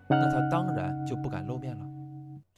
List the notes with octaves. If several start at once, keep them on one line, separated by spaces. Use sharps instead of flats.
C#3 D#4 F#5 F6 F#6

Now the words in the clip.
那他当然就不敢露面了。